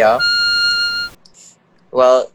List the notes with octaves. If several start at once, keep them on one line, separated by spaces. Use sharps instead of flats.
F6